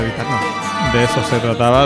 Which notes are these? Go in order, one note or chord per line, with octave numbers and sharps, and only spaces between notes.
G5 B5 D6 E6
E5 A5 D6 F#6 B6